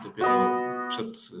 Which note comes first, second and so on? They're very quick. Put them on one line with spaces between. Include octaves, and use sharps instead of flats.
F#4 D#5 B3